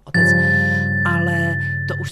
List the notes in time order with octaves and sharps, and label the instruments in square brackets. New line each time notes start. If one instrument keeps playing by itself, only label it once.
[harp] G2 C#3 [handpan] F3 [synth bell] A6